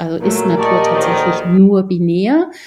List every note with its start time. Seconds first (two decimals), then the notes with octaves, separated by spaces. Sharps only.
0.20 A#2 F#3 A3 A#4
0.59 G4 D5 D#5 A5 C#6
0.93 D2 A2 D#3